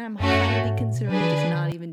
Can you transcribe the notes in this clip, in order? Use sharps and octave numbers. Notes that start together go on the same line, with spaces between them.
F#2 A3 C#4 F#4
F#2
G#2
G#2
A2
B2
F#3 D4 G#4 B4
E3
D3
E3
D3